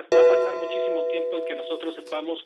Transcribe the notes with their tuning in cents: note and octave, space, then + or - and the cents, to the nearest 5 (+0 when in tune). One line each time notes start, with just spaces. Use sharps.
F#4 -10 B4 +0 E5 +0